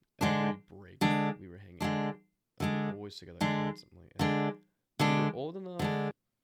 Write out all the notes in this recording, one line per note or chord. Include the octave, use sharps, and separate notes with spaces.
D3 G#3 D4
D3 G#3 D4
D3 G#3 D4
D3 G#3 D4
D3 G#3 D4
D3 G#3 D4
D3 G#3 D4
D3 G#3 D4